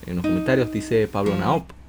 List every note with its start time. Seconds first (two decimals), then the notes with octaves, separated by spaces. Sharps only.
0.24 D#4
1.26 F3